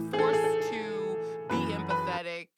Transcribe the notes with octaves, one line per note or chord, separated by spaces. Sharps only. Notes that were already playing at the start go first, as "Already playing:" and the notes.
Already playing: A2 E3
G#4
A4
G#4
A4
F#2 E3 B4
B4